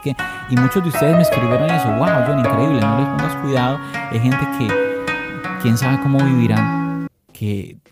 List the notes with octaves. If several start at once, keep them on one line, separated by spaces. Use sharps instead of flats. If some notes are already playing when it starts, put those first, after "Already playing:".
Already playing: G#4
F#4
B3
D#4 E5
D#5
G#4 C#5
D#5
C#4 F#5
E5
G#3 D#5
E5
C#3 C#5
C#3
B3
A#4
A#3
C#4
D#4 B4
D#4
F#3
C#4
E3
C#4